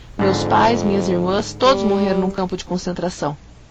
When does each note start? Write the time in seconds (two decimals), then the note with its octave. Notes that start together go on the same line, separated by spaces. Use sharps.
0.19 F2 G#2 D3
1.65 G3